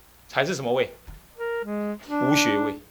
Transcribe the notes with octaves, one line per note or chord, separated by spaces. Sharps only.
A#4
G#3
D4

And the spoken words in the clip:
才是什么位？无学位。